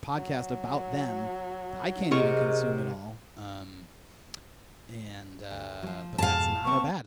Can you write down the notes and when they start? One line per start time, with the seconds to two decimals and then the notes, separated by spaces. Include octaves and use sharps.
0.15 F#3
2.11 C3 G#4 A#4 D#5 C#6
5.50 D2
5.83 F3 F#3
6.18 F2 G#2 B2 F5 A5
6.65 B3 C4 C#6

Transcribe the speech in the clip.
podcast about them. I can't even consume it all. Um, and uh, but that's not a bad